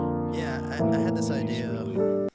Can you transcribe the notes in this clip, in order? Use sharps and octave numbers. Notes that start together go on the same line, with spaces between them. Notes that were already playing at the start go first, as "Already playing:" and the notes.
Already playing: F2 D3 F3 A#3 F4
A2 E3 A#3 E4
G3 D4 A4